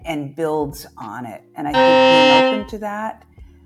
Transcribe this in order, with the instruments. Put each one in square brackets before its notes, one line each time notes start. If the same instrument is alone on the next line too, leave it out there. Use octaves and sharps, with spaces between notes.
[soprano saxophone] C4 [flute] A#5